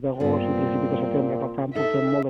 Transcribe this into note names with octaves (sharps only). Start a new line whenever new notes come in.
G2 A#2 G3 B3 C4
D#4 A4 E5